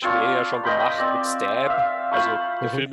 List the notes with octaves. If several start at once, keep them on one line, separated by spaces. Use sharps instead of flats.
C4 D4 F4 C#5
D#5 G5 B5 C6
C4 D5
E5 F5
F4 C5 B5 C#6